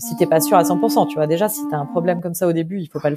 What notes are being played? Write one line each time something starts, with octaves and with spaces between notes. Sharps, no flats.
A#3
D4
D4
D4
C4
A#3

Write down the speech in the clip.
si t'es pas sûr à 100%. Tu vois déjà si t'as un problème comme ça au début, il faut pas le